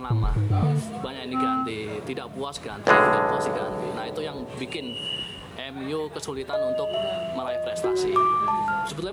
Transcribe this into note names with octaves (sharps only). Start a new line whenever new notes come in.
A2
E1
G#2
G2
D3
C4
B1 A2 D3 G#3
D#5
E5
D#5
F#4
D6
A5
F6